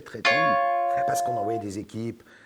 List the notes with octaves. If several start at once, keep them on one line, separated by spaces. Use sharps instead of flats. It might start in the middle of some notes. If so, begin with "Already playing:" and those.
F4 C#5